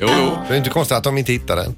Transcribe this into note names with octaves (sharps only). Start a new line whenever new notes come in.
C2 C3 G3 C4 D4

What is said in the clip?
Jo, jo. Det är inte konstigt att de inte hittar den.